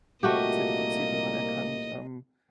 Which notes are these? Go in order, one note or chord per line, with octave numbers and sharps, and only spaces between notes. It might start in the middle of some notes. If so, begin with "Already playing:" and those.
C2 A#2 A3 A#3 F#4 G4 D#5